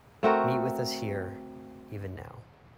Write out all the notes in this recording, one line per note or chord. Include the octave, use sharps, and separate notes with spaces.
A3 C4 F#4 A#4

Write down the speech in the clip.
Meet with us here, even now.